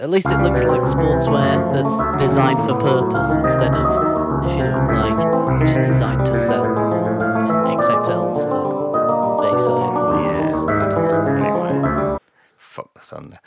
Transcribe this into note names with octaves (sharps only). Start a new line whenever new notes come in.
C#2 F5
G3
B2
C4
C#2
E3
C3
A3
F#2
F3
C#3
A3
D2 E5
F#3
C#3
A#3
A2
B3
F#3
A2
C#2 F5
D#3
C3 D#5
C#2
D#2 E5
F#3 D#5
D#3 E5
D#2
C#2
F3
C3
C#2
A2 E5
A3
E3
C4
C2
D#3
C3
C2
C2
G3
A#2
B3
A2
G#3
F3
A2
A2 F5
A3
E3 E5
C4
A#2 D5
G#3
F3
A#2
D3
C4
G3
D3
A#2 D#5
A#3
G3
D4
B2
A#3
F#3
D4
D#2
G3
D#3
D#2
G#2 E5
G3
E3
G#2
C#3
G#3
F3
C#3
D2 E5
G3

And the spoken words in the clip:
At least it looks like sportswear that's designed Mm. for purpose instead of, if you know, like just designed to sell in XXLs to Bayside rappers. Yeah, I don't know. Anyway, fuck the Thunder.